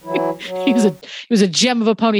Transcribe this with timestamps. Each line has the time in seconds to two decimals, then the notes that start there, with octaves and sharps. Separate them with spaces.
0.04 E3 F#3 E4
0.44 F#3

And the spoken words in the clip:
he was a he was a gem of a pony.